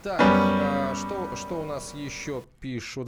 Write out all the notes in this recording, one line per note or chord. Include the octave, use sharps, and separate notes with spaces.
F#2 G3 B3 C#4